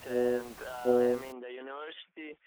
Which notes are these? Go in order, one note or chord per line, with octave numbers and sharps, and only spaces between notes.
B2
B2